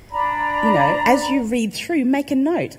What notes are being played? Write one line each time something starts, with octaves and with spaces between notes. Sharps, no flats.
D4 D5 A#5 B5